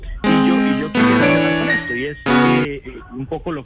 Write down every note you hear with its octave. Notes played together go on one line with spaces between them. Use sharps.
G#3 C4
A2 A3 B3
E3 D4 C#5 D7
A#6
C#3 B3 F#4